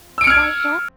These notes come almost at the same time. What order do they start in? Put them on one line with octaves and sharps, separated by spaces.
E6 D7 C#7 F6 G#6